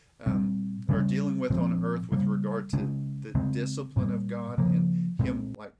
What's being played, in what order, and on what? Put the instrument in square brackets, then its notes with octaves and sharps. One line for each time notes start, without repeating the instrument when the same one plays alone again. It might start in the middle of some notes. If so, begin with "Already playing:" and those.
[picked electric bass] A#2 G3 C4
C#3 G3 C#4
A#2 F3 G#3 C4
C#3 G3 A#3
C#3 G#3 C#4
C#3 G#3 C4
A#2 G3 A#3
C#3 F3 A#3
A#2 G#3 C4